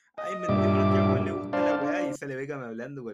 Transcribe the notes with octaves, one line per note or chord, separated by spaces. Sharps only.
D#5
G2 A#2 G3 D4 E5 D6
D4 C5 D5 F5 A5
D4